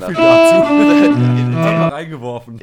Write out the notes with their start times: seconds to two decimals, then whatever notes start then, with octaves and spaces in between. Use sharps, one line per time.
0.16 E4
0.66 D4
1.15 B2
1.53 E3